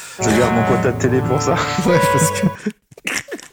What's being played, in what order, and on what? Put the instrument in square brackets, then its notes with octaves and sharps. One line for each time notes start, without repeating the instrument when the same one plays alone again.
[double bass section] A1 E2 A#2 [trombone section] F#3 G#3
[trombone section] D3
[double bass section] G2 A3 [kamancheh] B4 C#5